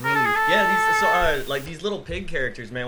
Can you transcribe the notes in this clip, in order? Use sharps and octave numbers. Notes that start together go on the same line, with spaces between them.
A#4
A4
G#4
A4